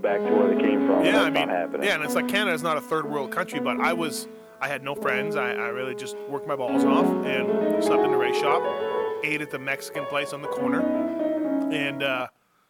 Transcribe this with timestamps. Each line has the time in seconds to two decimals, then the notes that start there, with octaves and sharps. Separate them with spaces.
0.06 G#3
0.25 B3
0.32 A3
0.56 C#4
0.81 C#4
0.92 D#4
1.05 C#4
2.05 B3
3.04 A3
3.52 B3
3.77 A3
4.96 A3
5.02 G#3
6.68 C#4
6.75 B3
6.83 A3
6.91 G#3
6.99 F#3
7.24 G#3
7.48 A3
7.61 D#4
7.73 E4
7.86 G#4
7.98 F#4
8.10 G#4
8.22 G#4
8.35 A4
8.47 B4
8.64 C#5
8.80 A4
8.91 B4
8.96 A4
9.95 C#5
10.21 C#5
10.45 B4
10.57 B3
10.61 C#4
10.79 D#4
10.95 E4
11.19 D#4
11.37 D#4
11.44 C#4